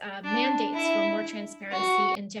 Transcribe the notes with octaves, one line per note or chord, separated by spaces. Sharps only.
D4
E4
F#4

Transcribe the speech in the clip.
uh, mandates for more transparency into